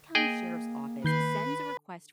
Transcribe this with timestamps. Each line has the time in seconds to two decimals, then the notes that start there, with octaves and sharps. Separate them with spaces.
0.15 A#3 G#4 D#5 G5
1.05 D#3 B4 G6 C7